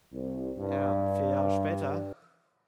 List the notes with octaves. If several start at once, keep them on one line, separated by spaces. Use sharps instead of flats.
C2
G2